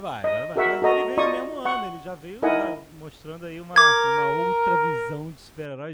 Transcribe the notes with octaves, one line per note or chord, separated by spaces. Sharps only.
D#5
F#4 G#4 A#4 E5 F#5 C#6
F#4 A4 D#5 A#5
F4 D5 D#5 A#5 C#6 D#6
F#5 C#6
D#4 E4 A#4 D#5 F#5 G#5
A#4 D6 G#6